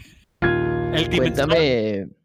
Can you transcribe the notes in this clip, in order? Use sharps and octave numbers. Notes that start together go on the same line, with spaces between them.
A#1 D#2 C#4 F4 G#6